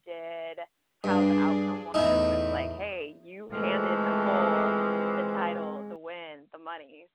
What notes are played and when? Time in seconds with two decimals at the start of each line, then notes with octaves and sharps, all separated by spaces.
1.04 G2 D4 G#4
1.94 E2 A2 D#4 E4
3.52 E3 F3 G#3 A3 C4